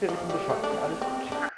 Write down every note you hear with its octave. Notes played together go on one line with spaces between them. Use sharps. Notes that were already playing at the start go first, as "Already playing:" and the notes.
F3
G3
A3
D4
C4
C4
D4